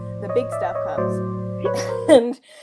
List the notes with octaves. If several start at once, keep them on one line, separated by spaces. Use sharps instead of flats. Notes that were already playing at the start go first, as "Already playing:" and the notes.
Already playing: A2 F3 C5 D5
C#5 D#5
D5 E5
C#5 D#5
A2 F#3 C5 D5
B4 C#5
A#4 C5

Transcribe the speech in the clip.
the big stuff comes. and